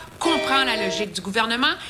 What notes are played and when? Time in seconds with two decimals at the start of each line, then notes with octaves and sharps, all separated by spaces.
0.22 D#4 G4
0.71 E4 A#4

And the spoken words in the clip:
comprend la logique du gouvernement